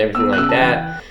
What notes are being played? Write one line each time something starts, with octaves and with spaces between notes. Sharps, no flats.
B3 E6
F#6
C#3 E6
A5
E3 G5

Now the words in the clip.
everything like that.